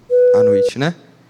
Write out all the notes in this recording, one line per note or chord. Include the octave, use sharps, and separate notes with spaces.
B4